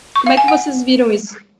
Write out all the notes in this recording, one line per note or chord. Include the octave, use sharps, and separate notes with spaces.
C#6
F5
G#5
F#5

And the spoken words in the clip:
Como é que vocês viram isso?